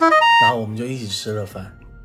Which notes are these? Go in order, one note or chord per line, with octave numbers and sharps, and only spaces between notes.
E4
D#5
A#5